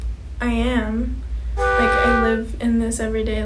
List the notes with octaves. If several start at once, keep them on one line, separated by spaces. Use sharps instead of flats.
G4 B4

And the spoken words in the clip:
I am. Like I live in this every day.